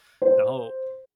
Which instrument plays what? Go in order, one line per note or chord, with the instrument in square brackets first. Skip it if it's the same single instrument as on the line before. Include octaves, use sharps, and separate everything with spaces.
[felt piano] C5